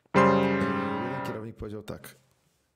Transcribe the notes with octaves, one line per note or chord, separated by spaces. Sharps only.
F#2 C#3 G3 C5 C6 C7